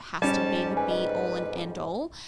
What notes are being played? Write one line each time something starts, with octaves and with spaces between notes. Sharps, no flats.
F2 G#2 G3 C#4 A5
B4 G#5
D#5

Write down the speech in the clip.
has to be the be all and end all.